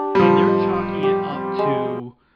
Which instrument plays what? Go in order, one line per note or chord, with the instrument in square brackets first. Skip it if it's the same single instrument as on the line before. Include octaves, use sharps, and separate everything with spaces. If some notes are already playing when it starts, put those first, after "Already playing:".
Already playing: [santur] D4 G4
[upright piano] G3
[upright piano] F3 [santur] C5
[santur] D#5
G4
G4
C4
G#3